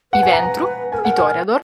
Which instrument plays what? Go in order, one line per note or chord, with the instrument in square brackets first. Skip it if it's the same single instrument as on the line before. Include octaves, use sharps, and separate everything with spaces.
[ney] B4 [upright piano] F#5
[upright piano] G#5
A#5
A#5
[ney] A#4 [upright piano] G#5
[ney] G#4
[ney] A#4 [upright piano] F#5
[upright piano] G#5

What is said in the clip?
I Ventru, i Toreador